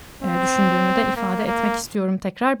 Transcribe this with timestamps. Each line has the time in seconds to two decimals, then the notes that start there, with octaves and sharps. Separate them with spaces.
0.22 C4
1.16 A#3
1.46 A#3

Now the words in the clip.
e, düşündüğümü de ifade etmek istiyorum tekrar.